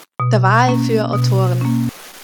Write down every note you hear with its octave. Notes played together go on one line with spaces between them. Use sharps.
B2
A#3 C#4
B2
A#3 C#4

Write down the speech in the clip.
der Wahl für Autoren